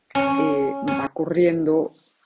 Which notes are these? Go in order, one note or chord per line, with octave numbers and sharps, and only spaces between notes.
C#4
C#4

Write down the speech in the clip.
Eh, va corriendo